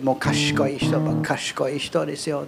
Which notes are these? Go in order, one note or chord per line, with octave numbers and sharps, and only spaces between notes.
A2 D3
A2
B2 D#3
A#2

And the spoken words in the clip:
もう賢い人ば賢い人ですよ。